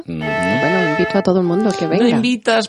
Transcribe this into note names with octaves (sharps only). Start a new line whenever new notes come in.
A4 E5
G4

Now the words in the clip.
Ujú. Bueno, invito a todo el mundo que venga. No invitas,